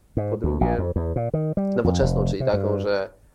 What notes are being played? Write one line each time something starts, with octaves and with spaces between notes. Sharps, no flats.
G#2
D2
A#1
F2
E2
A#2
D#3
G3
F2
F1
C3
G2